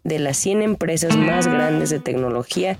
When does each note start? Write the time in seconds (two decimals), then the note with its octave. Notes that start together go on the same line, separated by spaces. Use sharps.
1.10 A3
1.22 F3
1.33 B3